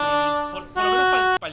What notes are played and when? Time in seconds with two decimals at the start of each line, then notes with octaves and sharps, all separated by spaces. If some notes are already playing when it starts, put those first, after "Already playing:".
Already playing: D4
0.77 F#4